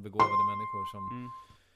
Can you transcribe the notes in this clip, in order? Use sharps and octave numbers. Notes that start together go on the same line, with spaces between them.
C6